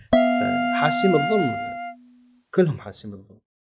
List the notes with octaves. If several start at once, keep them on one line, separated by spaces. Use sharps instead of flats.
B3 E5 F5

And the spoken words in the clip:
فحاسين بالظلم كلهم حاسين بالظلم.